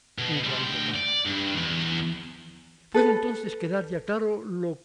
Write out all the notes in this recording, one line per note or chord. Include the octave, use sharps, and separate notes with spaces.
B2
G3 G#3
D2 G5
D5
G2
E2
A4 B4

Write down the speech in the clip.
en cuanto tal. Puede entonces quedar ya claro lo